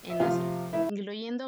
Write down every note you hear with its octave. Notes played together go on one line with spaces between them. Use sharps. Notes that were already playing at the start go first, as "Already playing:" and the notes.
E5
C3 F3 A3 F4 F5
A3 E4 E5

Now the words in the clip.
en Asia, incluyendo